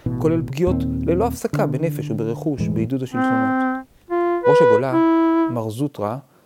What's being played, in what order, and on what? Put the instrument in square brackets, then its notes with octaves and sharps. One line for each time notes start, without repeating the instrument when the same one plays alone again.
[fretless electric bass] A1 B2 E3
D#2 A#2 C4
D3
E1 A2 E3 G#3
[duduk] C4
F4
B4
E4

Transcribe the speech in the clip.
כולל פגיעות ללא הפסקה בנפש וברכוש, בעידוד השלטונות. ראש הגולה, מר זוטרה,